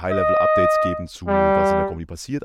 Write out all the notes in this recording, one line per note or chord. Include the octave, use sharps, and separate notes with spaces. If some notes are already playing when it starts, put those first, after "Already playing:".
D#5
G3